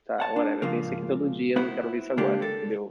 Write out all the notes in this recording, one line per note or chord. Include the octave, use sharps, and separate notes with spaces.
F#5 A5
D4
C#2 C#3 F3 A#3
B3 E4 F#4 B4 C5
C#3 G#3 A#3 D4 G4
A4